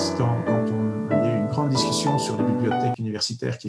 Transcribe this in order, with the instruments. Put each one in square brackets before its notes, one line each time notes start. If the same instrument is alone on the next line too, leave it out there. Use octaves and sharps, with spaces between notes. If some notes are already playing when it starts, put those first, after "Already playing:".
Already playing: [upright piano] F#2 E3 D4 D5
A2 A3 D4 D5
D3 B3 D4 E5
E2 E3 A3 D4 B5
A5
B2 B3 D4
F#5